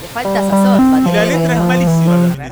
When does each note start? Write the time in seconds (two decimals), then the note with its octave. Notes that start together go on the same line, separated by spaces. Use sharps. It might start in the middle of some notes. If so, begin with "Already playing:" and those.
0.25 G3
0.52 G3
0.79 C4
1.06 F3
1.33 E3
1.60 F3
1.87 E3
2.08 F3